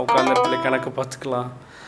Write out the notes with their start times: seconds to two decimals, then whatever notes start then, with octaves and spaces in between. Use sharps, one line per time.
0.08 A#3
0.18 F4
0.27 G3
0.36 B3
0.45 E4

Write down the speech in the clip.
உட்காந்த இடத்துல கணக்கு பார்த்துக்கலாம்.